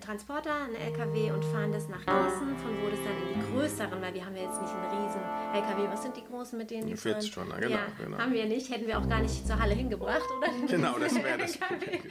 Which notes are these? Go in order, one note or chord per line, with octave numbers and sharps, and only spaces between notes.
D#3
F#3 G3 D4
C3 E3 E4
G#2
F2 A3 D4 A4
C2
B1
B4
C6
B3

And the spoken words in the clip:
Transporter, einen LKW und fahren das nach Gießen, von wo das dann in die größeren, weil wir haben ja jetzt nicht einen riesen LKW. Was sind die großen, mit denen die 40 Tonner, genau, ja, genau. Haben wir nicht, hätten wir auch gar nicht zur Halle hingebracht, oder? Genau, das wäre das